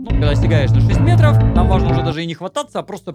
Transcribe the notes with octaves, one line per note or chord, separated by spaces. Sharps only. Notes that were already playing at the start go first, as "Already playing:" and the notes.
Already playing: C4
A1
A1
A2
A2
A1
A1
A2
A2
A1
C2 A3
C3
C3